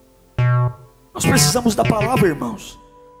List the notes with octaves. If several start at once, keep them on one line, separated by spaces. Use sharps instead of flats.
B2
E3
D3
B2
C3
D3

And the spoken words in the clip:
Nós precisamos da palavra, irmãos.